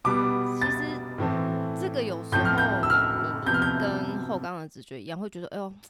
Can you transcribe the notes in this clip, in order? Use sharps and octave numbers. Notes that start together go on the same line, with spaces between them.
B2 G3 B3 D6
A6
A2 E3 A3 C4
A2 F3 C4 G6
F6
G6
E6
F6
C3 F3 B3 G6
F6
G6